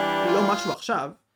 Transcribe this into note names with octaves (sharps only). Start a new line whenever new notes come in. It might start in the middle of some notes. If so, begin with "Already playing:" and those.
Already playing: E3 G3 D4
F4